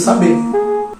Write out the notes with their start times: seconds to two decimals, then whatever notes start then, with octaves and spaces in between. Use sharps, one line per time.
0.04 A#3
0.53 G#4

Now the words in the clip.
saber.